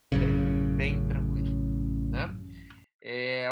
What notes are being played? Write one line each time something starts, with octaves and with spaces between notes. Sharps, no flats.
A1 F#2 C#3